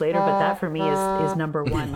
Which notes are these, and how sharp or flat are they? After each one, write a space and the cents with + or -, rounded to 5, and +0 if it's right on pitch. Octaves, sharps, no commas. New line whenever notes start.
G3 +10
G3 -30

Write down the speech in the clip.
later, but that for me is, is number one.